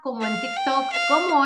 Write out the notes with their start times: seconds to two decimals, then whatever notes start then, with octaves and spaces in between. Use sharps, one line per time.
0.21 F5
0.56 G5
0.92 F5